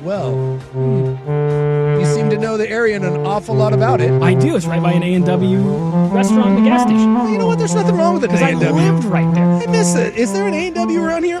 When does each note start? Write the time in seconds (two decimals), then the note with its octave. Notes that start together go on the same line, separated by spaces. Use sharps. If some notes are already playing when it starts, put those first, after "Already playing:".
0.15 C3
0.71 C3
1.27 D3
2.94 D3
3.50 C3
3.69 C3
3.87 B2
3.98 B2
4.06 C3
4.20 C3
4.28 B2
4.34 C3
4.62 E3
5.18 D3
5.40 B2
5.53 C3
5.66 D3
5.79 E3
5.92 F3
6.11 G3
6.29 A3
6.43 G3
6.57 A3
6.71 B3
6.85 A3
7.15 B3
7.25 A3
7.35 G3
7.45 F3
7.55 E3
7.68 F3
7.82 F3
7.96 G3
8.25 F3
8.52 E3
8.61 D3
8.70 E3
9.08 E3
9.31 E3
9.36 F3
9.63 F3
10.20 G3
10.75 A3
10.94 G3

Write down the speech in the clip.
well. Hmm. You seem to know the area and an awful lot about it. I do. It's right by an A and W restaurant and a gas station. You know what? There's nothing wrong with an Because I A&W. lived right there. I miss it. Is there an A and W around here?